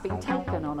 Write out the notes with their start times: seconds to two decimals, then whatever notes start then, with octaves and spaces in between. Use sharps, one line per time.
0.10 F#2
0.28 F#3 C#4
0.48 F#2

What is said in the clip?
been taken on